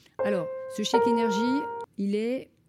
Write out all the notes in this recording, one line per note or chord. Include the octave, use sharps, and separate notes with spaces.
C5
A#4